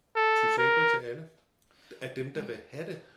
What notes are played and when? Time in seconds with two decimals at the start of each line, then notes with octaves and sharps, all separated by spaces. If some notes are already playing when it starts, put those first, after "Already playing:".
0.16 A4
0.58 A#4